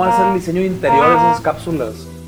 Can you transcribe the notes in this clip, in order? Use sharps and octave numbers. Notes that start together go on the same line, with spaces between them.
A#3
A#3
B3
A#3